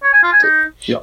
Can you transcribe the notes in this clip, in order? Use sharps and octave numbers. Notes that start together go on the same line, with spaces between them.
C#5
G#5
F4
G#5
D#4